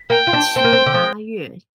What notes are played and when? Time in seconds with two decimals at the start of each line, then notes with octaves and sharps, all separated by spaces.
0.10 A#3 G5
0.27 F4
0.33 D4
0.56 C4 G5
0.64 A#3
0.73 C4
0.86 D3
0.94 F3